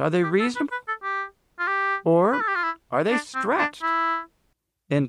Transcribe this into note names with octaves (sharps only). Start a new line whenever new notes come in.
G4
A4
B4
B4
A4
G4
F4
G4
B4
A4
G4
F4
E4
D4
C4
D4
E4